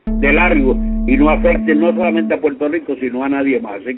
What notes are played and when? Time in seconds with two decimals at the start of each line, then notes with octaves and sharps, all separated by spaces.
0.07 D1 A3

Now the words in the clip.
de largo y no afecten no solamente a Puerto Rico sino a nadie más así